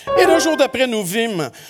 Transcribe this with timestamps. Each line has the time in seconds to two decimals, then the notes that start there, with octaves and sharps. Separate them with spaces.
0.07 C#5
0.16 F#4
0.25 G4
0.34 C5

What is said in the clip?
et le jour d'après, nous vîmes,